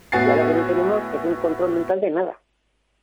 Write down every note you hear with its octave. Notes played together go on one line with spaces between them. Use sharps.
A2 B3 F#4 G#5 A6 C7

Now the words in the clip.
ya lo que no tenemos es un control mental de nada.